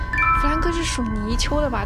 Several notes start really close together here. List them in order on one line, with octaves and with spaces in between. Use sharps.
A6 D7 E6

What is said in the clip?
弗兰克是属泥鳅的吧？